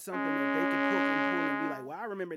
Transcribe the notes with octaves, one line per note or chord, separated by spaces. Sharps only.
G#3 C#4